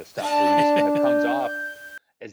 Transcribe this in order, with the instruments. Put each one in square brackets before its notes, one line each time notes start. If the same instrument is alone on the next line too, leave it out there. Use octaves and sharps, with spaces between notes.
[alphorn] D4 [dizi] A5
[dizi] G6